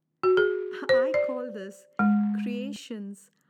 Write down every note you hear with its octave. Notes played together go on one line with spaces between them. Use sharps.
F#4
G#4
C5
D5
G#3